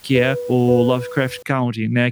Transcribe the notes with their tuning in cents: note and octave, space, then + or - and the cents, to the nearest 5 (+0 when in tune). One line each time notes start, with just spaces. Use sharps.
B4 -20
B4 -5